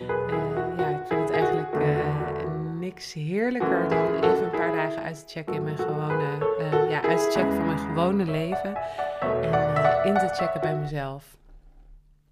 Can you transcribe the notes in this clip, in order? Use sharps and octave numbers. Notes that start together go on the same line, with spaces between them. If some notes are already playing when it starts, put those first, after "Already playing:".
Already playing: E2 B2 F#3 B3
G#4 B4
E4 G#4
F#4
F#4
E4 G#4
G#4
F#4
E2 D3 A3 F#4
F#4
F#4
F#4
F#2 E3 A3 F#4
E4 G#4
F#4 A4
E4 G#4
G#2 F#3 A3 F#4 A4
F#4 A4
G#4 B4
A4 C#5
F#4 A4
E4 G#4
E2 C#3 G#3 B3
C#5 E5
D5 F#5
E5 G#5
D5 F#5
E2 B2 A3 C#5 E5
D5 F#5
E5
D5 F#5
D5 F#5
C#5 E5
F#4